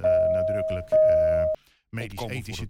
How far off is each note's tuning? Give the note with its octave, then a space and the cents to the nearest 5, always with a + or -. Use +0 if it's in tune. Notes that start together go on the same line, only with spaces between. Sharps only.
D#5 +35
D#5 +5